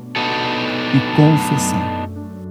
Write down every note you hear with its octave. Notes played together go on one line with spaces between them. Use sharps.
B3 D4 D#4 A4